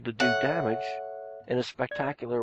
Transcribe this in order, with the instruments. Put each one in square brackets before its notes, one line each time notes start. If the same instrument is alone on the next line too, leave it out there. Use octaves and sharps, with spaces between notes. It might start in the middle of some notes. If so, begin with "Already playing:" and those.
[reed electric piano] A4 C#5 E5 [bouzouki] F#5
[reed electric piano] D5 G#6